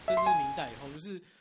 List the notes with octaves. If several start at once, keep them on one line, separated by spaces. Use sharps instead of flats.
E5
C6
G#5